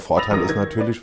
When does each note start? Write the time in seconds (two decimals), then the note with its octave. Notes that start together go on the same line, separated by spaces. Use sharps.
0.16 B5 D#6 E6 A6 A#6 F7
0.31 A1 G3 A#4 A#5 D#6 A#6
0.49 D#3 G#6 A#6
0.78 B4 D5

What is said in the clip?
Vorteil ist natürlich,